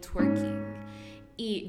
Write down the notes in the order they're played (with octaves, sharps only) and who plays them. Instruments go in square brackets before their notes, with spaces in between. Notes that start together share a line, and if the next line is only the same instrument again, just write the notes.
[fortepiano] G#2 C#4